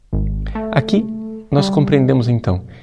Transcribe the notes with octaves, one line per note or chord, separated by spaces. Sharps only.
G#1
A3
G3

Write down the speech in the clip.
Aqui nós compreendemos então